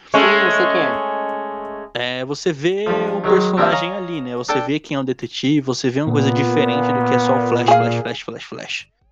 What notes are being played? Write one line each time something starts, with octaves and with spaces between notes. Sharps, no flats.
G#3 A3 C#4
G2 F3
D#3 F#3 G#3
E3 F3 G3 A#3 C4 D4
C#5 D#5 F5 G#5 A#5
D4 A4 G5 A5
A#2 B3
G#4 F5